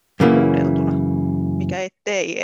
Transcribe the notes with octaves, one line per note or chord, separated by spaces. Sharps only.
F#2 C#3 E3 A#3 E4